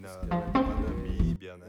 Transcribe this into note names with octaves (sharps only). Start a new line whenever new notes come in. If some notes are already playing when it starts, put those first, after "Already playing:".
E3
F3
G3
C4
D4
D4
D4
E3
F3
E3